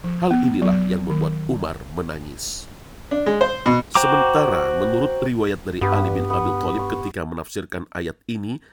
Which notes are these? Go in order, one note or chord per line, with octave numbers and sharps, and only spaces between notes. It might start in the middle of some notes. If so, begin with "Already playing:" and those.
F3
B3
F#3
D#3
D4
G#3
C5
B2
F#4 C5 G5 A#5 D6
G2 B3 G4 B4
B3
C#6